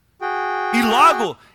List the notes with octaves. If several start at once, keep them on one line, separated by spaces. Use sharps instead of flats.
F#4 G#4 G5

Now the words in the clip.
E logo